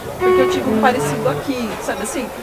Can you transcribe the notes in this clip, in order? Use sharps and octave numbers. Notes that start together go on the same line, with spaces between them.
F#4
A3
D3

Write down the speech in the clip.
porque eu tive um parecido aqui, sabe assim?